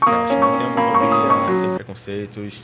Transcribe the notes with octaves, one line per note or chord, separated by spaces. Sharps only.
C#6
A#3 D#6
C#4
C#6
C#4
A#3 B5
C#6
C#4
D#6
C#4
C#6
F#3